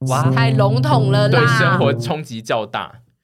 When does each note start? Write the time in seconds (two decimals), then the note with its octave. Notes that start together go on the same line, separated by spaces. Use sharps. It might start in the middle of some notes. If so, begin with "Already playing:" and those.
0.02 C3
0.14 A#2
0.25 A2 C3
0.91 C3 E3
1.36 A#2 D3
1.82 A#2